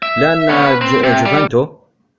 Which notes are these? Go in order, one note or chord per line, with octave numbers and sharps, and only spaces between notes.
E5
B3 C#4
B4
C4
C3
G3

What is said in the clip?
لأن جو- جوفنتو